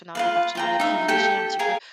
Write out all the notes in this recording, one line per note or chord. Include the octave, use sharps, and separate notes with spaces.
F4 B4 F5
F4 G5 A#5
D#4 E5
G4 A4 G5
G#4 A#4 F5 G#5